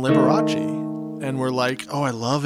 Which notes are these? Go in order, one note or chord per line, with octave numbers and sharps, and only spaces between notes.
D#3 A3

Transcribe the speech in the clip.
Liberace. And we're like, "Oh, I love